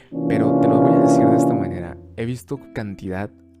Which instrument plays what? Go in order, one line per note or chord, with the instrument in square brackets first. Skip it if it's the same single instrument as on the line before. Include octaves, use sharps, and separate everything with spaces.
[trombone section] C3 E3 A#3 C#4 D4 F4